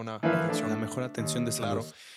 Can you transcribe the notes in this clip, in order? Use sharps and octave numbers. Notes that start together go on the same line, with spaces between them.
E3 F3 E4 A#4 B4 F5
A3 D4
D#2